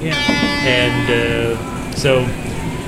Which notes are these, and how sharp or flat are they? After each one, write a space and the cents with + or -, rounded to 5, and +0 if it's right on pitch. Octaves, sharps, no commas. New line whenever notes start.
D4 -30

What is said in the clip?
Yeah. And uh, so,